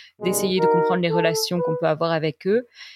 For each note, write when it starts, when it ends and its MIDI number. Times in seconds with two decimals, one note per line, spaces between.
0.21 0.47 37
0.21 0.47 47
0.21 0.47 51
0.21 0.47 55
0.21 0.47 56
0.58 0.93 63
0.58 0.93 66
0.58 0.93 70
1.08 1.38 69
1.56 1.76 71